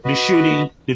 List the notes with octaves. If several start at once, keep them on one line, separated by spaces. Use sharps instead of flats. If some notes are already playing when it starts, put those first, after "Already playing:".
F#4 B4 D#5